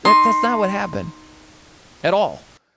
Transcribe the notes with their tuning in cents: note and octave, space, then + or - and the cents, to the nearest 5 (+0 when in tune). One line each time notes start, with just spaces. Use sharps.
D#4 -10 C6 +5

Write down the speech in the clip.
That, that's not what happened at all.